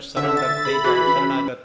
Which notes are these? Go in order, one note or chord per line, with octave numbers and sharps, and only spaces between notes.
D3 E5
A6
G#4 B5
E3 F#4
C#4